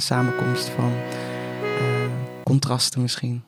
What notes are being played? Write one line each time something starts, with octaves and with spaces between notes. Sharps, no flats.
B2 F#3 D#4 F#4 B4
G#4